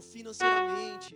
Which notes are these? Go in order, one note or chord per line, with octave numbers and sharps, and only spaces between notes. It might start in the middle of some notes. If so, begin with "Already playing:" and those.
F#4